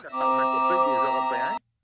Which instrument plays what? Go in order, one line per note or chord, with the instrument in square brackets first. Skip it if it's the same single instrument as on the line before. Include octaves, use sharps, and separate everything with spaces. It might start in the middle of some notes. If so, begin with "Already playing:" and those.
[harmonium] C4 [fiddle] E5 A#5 [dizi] D6